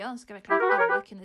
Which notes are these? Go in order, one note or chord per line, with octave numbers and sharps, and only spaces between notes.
E4 G4
F#4 A#4
G4 B4
A#4 C#5
G4 B4